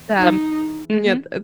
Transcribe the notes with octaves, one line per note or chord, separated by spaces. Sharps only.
D#4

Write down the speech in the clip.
Да. Там... Нет, mm-hmm.